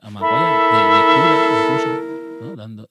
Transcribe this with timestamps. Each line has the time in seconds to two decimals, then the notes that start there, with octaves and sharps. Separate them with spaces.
0.22 E4 A4 A#4 E5 B5